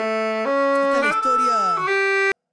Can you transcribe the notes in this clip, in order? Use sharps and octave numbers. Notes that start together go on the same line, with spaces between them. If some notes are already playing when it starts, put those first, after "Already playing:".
Already playing: A3
C#4
D4
A4
A4
F#4
G4